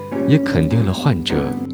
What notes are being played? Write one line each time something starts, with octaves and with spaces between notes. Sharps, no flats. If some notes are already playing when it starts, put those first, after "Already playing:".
A#2 C#4
A#2
A#2 B3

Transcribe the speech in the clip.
也肯定了患者